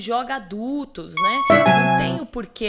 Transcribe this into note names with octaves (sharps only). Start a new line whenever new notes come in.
C#6
C#3 D4 E4 E5
C3 F#3 G#5 A5